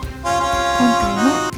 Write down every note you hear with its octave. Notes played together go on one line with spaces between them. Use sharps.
C#4 F4
C#4 F4
D#4 F#4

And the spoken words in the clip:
今回も